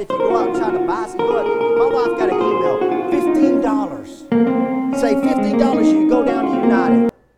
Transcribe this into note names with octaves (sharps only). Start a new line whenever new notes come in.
C5
A#4
F#4
F4
F4
F4
F#4
A#4
G#4
A#4
A#4
A#4
A#4
F4
F#4
G#4
C5
C5
G#4
F#4
F4
F4
D#4
C#4
A#3
C4
C#4
C4
G#3
A#3
C#4
D#4
C#4
F#4
F4
C4
A#3
C4
A#3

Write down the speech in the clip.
if you go out and try to buy, you go out, my wife got an email, $15. Say $15, you go down to United.